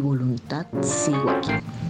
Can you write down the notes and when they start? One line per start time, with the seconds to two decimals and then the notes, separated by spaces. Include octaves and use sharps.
0.73 A#2 C#3 F#3
0.88 D4 F4 D5
1.13 G#4 C#6
1.27 C4 C#4 F4 F#4 A4 C5
1.46 A1 D#3 A3 A#4 G5 C7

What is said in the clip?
voluntad sigo aquí.